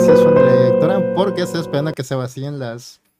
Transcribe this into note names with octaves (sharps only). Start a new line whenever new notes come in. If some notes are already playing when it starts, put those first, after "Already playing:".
Already playing: A#2 F#3 C5
B4
C5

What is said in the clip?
si es fan de la directora? Porque está esperando a que se vacíen las...